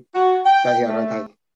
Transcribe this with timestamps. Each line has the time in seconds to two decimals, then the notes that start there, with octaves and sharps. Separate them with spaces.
0.14 F#4
0.44 G5
0.86 A3